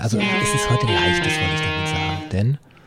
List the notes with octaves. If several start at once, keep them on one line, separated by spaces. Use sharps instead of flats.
G#3
F3
D#3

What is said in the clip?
Also Ja. es ist heute leicht, das wollte ich damit sagen, denn